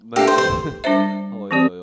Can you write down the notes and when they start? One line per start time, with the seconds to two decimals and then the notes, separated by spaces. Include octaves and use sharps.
0.16 A3 D4 G4 A4 E5
0.27 C5
0.38 C5
0.84 G3 D4 C5 E5
1.51 E3 C4 G4 D5